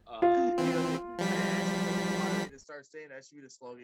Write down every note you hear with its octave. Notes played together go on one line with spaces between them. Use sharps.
F4
E3 C4
F3 G3 B6